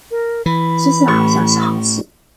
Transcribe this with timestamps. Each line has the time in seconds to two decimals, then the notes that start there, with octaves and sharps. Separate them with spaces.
0.11 A#4
0.46 E3 B5
1.08 A1 C#6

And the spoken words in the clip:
其实好像是好事，